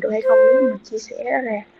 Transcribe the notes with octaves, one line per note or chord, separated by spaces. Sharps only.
C5